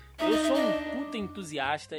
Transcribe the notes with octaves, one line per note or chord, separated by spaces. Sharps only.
D#4 E5
D#5
E5
D4 D#5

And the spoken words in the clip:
eu sou um puta entusiasta.